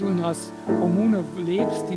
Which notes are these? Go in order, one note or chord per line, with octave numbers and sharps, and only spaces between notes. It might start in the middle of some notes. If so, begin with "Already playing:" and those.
Already playing: A2 F#3 A3 D4 F4
A2 F#3 A3 D4 F4
D#3 G#3 B3 E4 A4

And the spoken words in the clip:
du in einer Kommune lebst, die